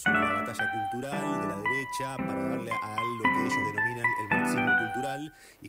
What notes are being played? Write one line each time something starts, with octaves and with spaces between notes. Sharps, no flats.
F#3 A3 D4 F#5
E5
D5
E5
G5
E3 G3 D4
B5
E3 G3 C4
C6
C6
D3 G3 C4 B5
B5
A5
B5
E3 G3 B3 D4 A5
G5
F#5
G5